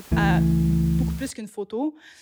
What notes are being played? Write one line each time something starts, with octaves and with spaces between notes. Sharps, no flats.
C#2 E3 A3